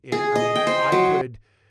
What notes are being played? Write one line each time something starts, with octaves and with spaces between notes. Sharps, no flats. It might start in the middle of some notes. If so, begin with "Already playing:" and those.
G#4
D#5
G5
C5
F#3